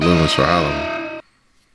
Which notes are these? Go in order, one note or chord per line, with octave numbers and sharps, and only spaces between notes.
E4 D#5